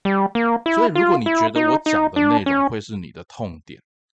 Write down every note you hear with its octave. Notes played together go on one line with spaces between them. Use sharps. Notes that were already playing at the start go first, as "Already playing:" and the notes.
G3
A#3
E4
F4
E4
D#4
D#4
D4
C#4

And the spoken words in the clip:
所以，如果你觉得我讲的内容会是你的痛点，